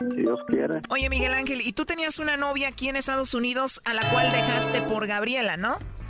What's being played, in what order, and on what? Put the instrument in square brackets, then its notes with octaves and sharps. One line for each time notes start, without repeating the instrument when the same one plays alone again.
[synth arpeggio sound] B3
D5
A#3
C2
G#4
[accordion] G#2 E4 [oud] C#3 [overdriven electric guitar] A4